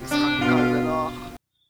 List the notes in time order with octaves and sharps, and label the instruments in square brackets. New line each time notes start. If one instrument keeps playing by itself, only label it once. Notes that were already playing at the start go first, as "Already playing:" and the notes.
Already playing: [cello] C3
[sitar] D4
[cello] B2 [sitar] F4
[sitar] F4